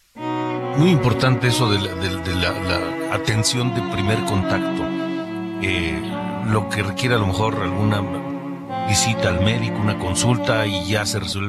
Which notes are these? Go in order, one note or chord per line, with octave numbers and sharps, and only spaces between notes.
B2 F#3 D#4
C4
C#4
D#4
C#3 E3 E4
C#3 F#3 F4
E4
A2 F#3 E4
D4
C#4
C#3 F3
A2 F3 C4
C#4
D4
A2 F#3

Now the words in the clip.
muy importante eso de la, atención de primer contacto. Eh, lo que requiere a lo mejor alguna visita al médico, una consulta y ya se resuelve